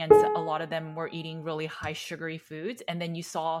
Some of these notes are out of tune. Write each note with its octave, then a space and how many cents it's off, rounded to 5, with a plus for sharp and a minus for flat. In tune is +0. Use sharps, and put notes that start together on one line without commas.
G#4 +35